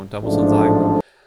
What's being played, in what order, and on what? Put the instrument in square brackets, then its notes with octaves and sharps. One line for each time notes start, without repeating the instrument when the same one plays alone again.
[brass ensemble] A1 G#2 F3 A3 D4